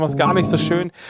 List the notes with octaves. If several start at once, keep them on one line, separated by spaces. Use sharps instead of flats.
C#3
G#2 C#6
A1
D#3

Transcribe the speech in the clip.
man es gar nicht so schön